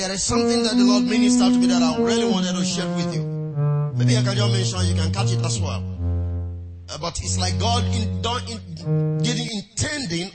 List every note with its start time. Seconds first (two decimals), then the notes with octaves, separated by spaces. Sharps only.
0.29 A#3
0.70 B3
1.10 B3
1.92 A#3
2.32 F#3
2.73 F3
3.13 D#3
3.55 D3
3.95 B2
4.36 A#2
4.76 F#2
5.18 A#2
5.58 F#2
5.98 F2
7.21 F#2
8.82 D#3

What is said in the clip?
there is something that the Lord ministered to me that I really wanted to share with you. Maybe I can just mention you can catch it as well. Uh, but it's like God in, don't, in, didn't intending